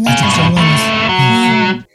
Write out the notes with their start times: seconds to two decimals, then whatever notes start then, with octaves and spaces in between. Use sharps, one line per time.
0.07 F5 G#5
0.23 G2 B2
0.57 C#2 A3
1.09 F#3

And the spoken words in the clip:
なんかめちゃくちゃ思います。はい。うん、